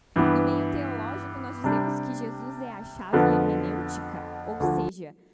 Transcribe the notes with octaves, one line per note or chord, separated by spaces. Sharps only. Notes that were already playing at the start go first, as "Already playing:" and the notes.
G2 E3 B3
C3 G3 D4
F2 D3 F3 B3
D2 D3 F3